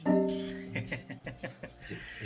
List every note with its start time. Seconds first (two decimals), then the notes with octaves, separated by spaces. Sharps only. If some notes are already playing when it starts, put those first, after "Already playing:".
0.06 F#3 C4 D4 G4 D#5